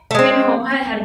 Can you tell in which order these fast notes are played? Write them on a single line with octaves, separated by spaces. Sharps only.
A3 G#3 C4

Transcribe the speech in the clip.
que nos vamos a dejar